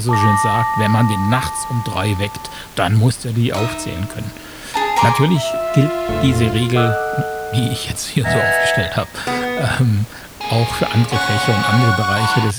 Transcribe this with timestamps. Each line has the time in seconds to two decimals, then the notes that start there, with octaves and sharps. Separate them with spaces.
0.09 A5 D6 A#6
3.54 D#4 E5 D#6
4.74 G#4 A5 A#5
4.96 G#5 A#5 C6 D6
5.37 F4 E5
6.09 F1 A3
6.75 A4 D#5 F#5 D6 E6 F#6
8.24 B4 D#5 E5 F#5 G#5 A#5
9.27 B3
10.41 A#3 G#4
11.12 A#2 C#4 F#5 C#6 F#6
12.16 D3 E3